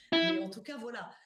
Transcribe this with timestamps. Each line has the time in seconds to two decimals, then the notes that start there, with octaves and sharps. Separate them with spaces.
0.13 E4